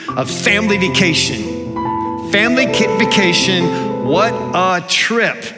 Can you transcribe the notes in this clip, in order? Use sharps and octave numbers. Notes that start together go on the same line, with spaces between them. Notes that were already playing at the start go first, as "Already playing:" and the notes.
C3 D6
F3
F2
C3 B5
C3
F2
A2
B3
A2
B5
A2 A5
B3
E3
E3 E5
C3 D5
A4
B4
G#3 A4
C4 A4
E3
C3
C4 A4
G#3
B4
B2
G#4
A4
B2 B4
B2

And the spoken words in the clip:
of family vacation. Family kit vacation, what a trip.